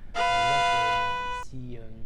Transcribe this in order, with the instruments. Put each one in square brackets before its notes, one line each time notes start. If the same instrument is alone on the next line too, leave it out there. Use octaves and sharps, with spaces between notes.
[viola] B4 [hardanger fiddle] F5